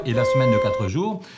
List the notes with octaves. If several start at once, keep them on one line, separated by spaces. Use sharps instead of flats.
C5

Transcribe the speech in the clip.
Et la semaine de 4 jours,